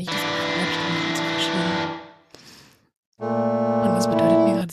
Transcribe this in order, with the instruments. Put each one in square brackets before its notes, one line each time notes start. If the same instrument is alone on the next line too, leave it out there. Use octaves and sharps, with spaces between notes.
[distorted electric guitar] E3 D4
[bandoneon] A#2 A3
[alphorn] E4